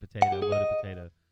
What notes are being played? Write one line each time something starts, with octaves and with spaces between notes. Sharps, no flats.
F#5
G4
G#4
D#5